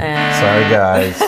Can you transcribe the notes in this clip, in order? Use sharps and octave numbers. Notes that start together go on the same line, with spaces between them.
A3 B3 D4 D#5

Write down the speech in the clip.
Oh. Sorry, guys.